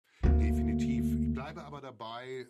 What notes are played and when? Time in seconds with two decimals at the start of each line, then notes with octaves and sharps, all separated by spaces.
0.23 D2 A#3